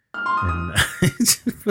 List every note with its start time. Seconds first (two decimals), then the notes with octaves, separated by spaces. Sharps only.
0.14 F6
0.26 C6
0.37 D#6
0.49 D#6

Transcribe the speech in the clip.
And